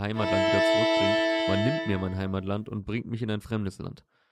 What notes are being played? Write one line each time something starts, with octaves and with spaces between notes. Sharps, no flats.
E4 A4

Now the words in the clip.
Heimatland wieder zurückbringt. Man nimmt mir mein Heimatland und bringt mich in ein fremdes Land.